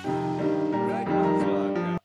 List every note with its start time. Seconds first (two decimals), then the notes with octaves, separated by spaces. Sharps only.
0.04 F2 C3 D#3 G4
0.39 G2 D#3 G3
0.72 A#2 G3 A#4
0.89 G4
1.06 F2 D#3 G3 G4
1.23 A#4
1.40 G2 G3
1.75 F3